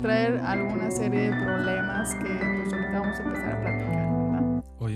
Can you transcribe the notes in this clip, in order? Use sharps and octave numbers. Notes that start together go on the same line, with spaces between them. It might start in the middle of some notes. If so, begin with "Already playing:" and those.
Already playing: B2
C4
E4
E4 C7
F#3
B2
D4 B6
A6
D4
F#6
D4
F#6
G3 F#6
G3 G6
C7
D4 C7
G3 B6
G3
A6
G3
G3 A6
D4
B6
A2
B3 C7
E3
B3
B3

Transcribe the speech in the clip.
traer alguna serie de problemas que, pues, ahorita vamos a empezar a platicar, ¿verdad? Oye,